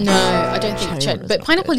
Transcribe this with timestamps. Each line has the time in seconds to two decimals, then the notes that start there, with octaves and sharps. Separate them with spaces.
0.08 B1 B2 A4 A5
0.33 E5 E6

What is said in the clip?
No, I don't think. Cherry Cher- one but pineapple good.